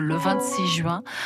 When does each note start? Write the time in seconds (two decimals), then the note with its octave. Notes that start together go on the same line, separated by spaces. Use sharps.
0.10 C#4 B5
0.25 C#4
0.31 B3
0.51 C#6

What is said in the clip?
le 26 juin,